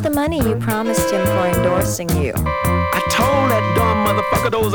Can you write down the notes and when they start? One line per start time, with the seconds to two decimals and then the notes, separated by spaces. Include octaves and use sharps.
0.85 E4 C5
2.46 C5 D5 B5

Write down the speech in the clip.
the money you promised him for endorsing you. I told that dumb motherfucker those